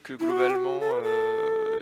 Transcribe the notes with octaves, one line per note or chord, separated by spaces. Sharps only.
E4
F#4
G4
F#4
A4
B4
A4